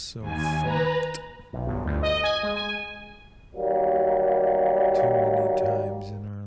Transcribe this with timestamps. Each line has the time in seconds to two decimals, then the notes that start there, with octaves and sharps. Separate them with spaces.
0.20 D#2 G#5
0.62 B4 A#5
1.53 B1
1.67 G1
1.85 D2
2.03 D#5
2.24 G#5
2.43 G#3
2.56 G#5
3.55 D#2 F#3 G3 A#3